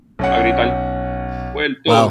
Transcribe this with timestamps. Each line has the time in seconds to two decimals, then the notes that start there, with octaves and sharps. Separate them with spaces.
0.19 B1 C#4 F#5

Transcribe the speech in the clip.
a gritar, Puerto Wow.